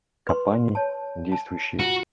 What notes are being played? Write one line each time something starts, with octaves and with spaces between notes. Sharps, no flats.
B4 C6
C#5 A5
G#5 A5
F4 F#4